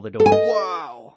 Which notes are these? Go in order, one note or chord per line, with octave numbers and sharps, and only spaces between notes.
A4
G#5
D#5